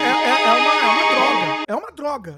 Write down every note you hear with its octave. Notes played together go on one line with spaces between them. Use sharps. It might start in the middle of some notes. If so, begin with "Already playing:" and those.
Already playing: D#4 G#4
D#6
C#6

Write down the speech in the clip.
É, é, é, uma, é uma droga. É uma droga.